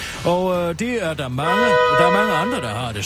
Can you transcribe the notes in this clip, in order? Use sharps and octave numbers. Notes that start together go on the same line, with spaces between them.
B4 D#5